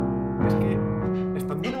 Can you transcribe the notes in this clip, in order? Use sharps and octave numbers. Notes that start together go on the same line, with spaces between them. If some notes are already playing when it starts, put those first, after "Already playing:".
Already playing: C2 A#2 G3
A#1 G#2 D#3
F#3